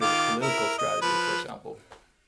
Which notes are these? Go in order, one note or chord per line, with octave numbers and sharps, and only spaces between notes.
D#3 F4 D6
E4 A#4
D#5
F3 B4